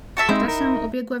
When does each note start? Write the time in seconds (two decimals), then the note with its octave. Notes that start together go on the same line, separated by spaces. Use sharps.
0.17 F#4 A4 E5
0.29 G#3 C4 D#4 E4
0.45 D#4 A#4